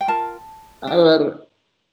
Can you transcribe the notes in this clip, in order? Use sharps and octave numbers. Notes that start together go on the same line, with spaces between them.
G5
F4 A#4 A5
D4